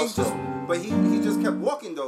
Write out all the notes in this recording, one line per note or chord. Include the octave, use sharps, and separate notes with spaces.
C#3 C4 C#4 G4 B4 A5
F#3 G#3 A#3 D4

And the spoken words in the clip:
else, just, but he he just kept walking though.